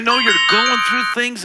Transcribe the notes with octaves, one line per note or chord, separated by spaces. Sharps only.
C6 G#6 F7 G7
E6 G#6 A#6 C#7 F7
C6 D#6 F#6 G6
D7
F#6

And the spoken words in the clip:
know you're going through things